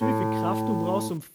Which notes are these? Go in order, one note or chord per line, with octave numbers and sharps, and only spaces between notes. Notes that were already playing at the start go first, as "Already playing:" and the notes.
Already playing: A2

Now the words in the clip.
du, wie viel Kraft du brauchst, um,